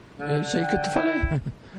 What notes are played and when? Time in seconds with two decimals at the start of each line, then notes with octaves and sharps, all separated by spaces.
0.19 D3
0.64 G5
0.96 E4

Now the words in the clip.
É isso aí que eu te falei.